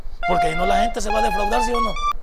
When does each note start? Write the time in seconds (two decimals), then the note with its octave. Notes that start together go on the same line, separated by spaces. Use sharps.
0.23 F5
1.10 G#5
1.31 G#5
1.53 A5
1.74 C#6
1.96 D6